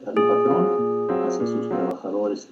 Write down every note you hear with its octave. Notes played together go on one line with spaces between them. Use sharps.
A#2 G#4
F#3 C4 F4
A#2
F#3 C4 F4
A#2
F#3 C4 F4